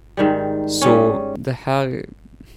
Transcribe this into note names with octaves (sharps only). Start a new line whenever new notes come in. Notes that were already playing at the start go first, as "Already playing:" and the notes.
G#2 D#3 G3
G#2 G3 C#4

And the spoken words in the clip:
Så det här